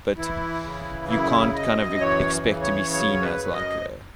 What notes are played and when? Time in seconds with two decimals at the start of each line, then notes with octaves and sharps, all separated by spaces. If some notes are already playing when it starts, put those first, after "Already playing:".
0.17 E3 E4
0.63 C#3
1.09 F#2 E4
1.55 F#2 D#5
2.00 E3 C#5
2.46 C#3
2.62 C#5
2.91 F#2 C#5
3.22 B4
3.38 F#2
3.53 D#5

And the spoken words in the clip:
But you can't kind of expect to be seen as like a,